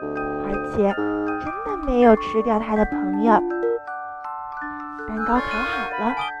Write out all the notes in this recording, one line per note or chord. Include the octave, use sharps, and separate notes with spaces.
D2
G#2
D6
D6
C#6
D4
F4
A#4
G#5 E6 F#6
F4 C#5 G#5 C6 C#6
F6 D#7
A#4 F5
B5
G#5 D6 D#6 G7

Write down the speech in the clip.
而且真的没有吃掉他的朋友。蛋糕烤好了，